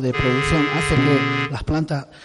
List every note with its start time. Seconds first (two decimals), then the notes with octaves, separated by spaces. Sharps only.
0.12 D3 G#4
0.96 B2 C#4